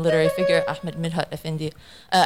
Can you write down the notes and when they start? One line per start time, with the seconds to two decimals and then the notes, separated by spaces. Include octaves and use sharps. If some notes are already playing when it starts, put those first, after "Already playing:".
0.08 D#5
0.24 C#5
0.39 C#5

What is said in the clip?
literary figure Ahmed Midhat Efendi. Uh,